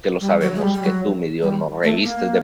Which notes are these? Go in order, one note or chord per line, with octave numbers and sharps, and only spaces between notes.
G3
F#3
G#3
G3
G3
F#3
G3
A3
A#3